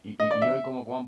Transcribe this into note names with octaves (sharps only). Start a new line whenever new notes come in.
D#5
D5
E5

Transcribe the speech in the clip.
y, y hoy cómo, cómo han